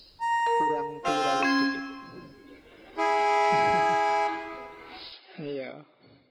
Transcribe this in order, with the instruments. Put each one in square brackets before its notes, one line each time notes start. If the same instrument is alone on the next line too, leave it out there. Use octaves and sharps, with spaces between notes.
[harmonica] A#5
[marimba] A#4
[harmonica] C4 F4 [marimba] F5
[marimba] C#4 G#6 [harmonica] C6
[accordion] E4 G#4